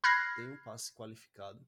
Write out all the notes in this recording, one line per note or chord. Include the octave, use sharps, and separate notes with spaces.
B5 F6 F#6 G#6 A#6 C7